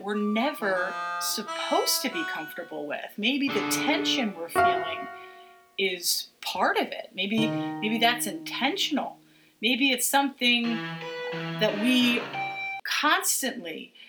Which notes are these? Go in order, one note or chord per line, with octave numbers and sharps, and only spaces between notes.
D6
E3
F3
E4
F#4
D4 G#4 A4
F#4 F5
D#3 D#5
E3
B4
E3
D4 D#4
C#3 G3
G5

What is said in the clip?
we're never supposed to be comfortable with. Maybe the tension we're feeling is part of it. Maybe maybe that's intentional. Maybe it's something uh, that we constantly